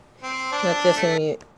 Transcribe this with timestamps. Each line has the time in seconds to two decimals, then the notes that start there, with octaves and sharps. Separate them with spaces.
0.23 C4
0.52 D4
0.96 A3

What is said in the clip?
夏休み